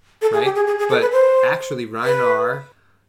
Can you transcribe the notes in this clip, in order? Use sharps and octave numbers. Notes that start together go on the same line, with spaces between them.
A4
G#4
G4
G#4
G#4
G#4
A4
B4
C5
B4